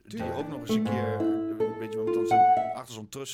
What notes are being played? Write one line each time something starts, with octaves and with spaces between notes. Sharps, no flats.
F2
D4
A3
G#2
E4
A4
F4
F#5
E5